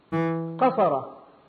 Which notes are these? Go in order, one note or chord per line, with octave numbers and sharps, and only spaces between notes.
E3